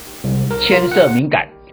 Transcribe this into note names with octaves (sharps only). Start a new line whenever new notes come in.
C2
A#4
F4
F#5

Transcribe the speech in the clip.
牵涉敏感，